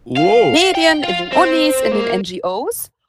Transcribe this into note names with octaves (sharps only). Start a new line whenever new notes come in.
F5
G5
F4
C4
A#3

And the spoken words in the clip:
Wow. Medien, in den Unis, in den NGOs.